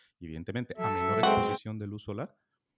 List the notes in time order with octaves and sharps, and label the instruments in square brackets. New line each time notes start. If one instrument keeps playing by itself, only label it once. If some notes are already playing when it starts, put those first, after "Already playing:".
[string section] F#3 [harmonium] A4 E5
[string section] B2 G#3 [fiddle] C4 [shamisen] F#4